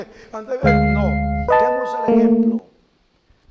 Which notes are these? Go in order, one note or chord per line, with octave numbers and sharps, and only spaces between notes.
D2 G#3 F5 C7
B4 D#5 A5
A3 A#3